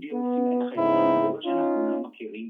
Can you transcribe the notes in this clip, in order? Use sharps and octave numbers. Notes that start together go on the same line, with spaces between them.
B3
G#2 C#3 B3 C4 D#4 E4
C#4 D#4 F4